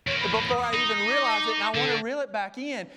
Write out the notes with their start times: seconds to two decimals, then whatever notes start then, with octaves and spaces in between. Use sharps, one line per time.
0.07 E2 A#3 C#5
0.21 B5
0.50 D#6
0.74 D#4
1.11 D6
1.75 D3 A4